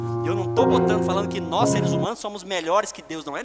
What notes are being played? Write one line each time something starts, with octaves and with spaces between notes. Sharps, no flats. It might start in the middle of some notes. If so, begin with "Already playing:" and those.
Already playing: A#2
F3 C4 F#4 A#4
C#3 F3 G#3